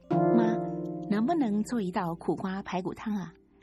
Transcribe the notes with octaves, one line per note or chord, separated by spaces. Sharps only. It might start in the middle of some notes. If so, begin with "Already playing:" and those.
D#3 F3 D4 E4 F4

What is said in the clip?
：“妈，能不能做一道苦瓜排骨汤啊？